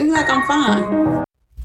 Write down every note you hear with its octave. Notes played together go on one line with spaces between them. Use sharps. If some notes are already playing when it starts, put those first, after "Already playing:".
A#6
C#6
D#6
G#3
D#4
E2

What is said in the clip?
And be like, I'm fine.